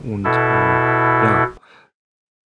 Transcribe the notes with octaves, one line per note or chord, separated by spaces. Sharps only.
B2 E4 A4